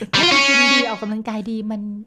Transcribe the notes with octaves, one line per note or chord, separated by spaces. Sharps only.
G3
F4
C#4